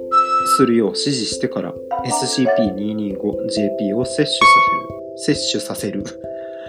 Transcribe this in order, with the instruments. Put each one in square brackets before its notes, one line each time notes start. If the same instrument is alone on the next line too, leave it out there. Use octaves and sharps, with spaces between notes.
[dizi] E6
[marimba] F5 F#5 B5
D4 D5 E5 F#5 A#5 D6
G#6
C#5 E5 F#5 D6 A6
[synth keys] C#6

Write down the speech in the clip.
するよう指示してから SCP-225JP を摂取させる摂取させる。